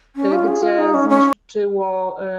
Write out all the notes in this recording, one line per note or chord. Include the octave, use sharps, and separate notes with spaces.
C#4
F4
G#4
F4
D#4
C#4
C#4